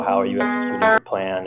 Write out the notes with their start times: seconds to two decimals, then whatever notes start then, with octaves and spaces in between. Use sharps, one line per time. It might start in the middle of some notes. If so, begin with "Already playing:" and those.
Already playing: B3
0.40 G#3
0.82 A3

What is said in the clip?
How are you executing your plan?